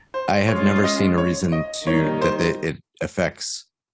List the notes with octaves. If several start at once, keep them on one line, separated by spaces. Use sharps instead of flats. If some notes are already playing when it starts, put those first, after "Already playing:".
C5
G#3 C#4 F4 C#5
D#5
C#5
D#5
D#3 G3 A#3 D#4 C#5
C5